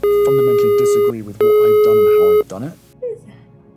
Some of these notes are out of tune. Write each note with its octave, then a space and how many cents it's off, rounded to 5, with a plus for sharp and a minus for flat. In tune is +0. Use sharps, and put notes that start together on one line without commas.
G#4 -20
G#4 +30